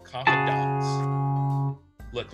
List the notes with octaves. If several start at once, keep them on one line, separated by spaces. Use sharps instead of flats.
C#3 F#4 G#4 A5